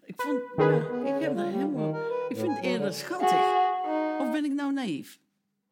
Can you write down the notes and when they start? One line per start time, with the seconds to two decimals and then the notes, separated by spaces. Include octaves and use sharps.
0.19 B4
0.58 D#3 G#4 B4
0.90 B3
1.03 C#4
1.21 D3
1.35 F4
1.50 G3
1.72 D#3
1.93 A#4
2.10 B4
2.33 A2
2.48 G#5
2.61 F#3
2.77 D3
3.20 F#4 G#4
3.86 D#4